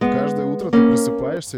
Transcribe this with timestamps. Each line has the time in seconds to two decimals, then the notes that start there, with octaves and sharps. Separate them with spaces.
0.01 G#3 B3
0.73 A#3 C#4